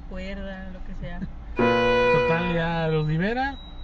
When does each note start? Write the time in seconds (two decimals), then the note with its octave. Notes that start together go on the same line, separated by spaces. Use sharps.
1.59 A#2 B4